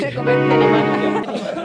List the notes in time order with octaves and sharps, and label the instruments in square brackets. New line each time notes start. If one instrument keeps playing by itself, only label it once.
[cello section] C#3 G#3 D#4 F#4
[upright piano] B4
A#4
G#4